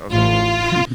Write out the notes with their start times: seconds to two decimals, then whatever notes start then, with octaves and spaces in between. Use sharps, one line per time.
0.11 A1 A2 E3 F4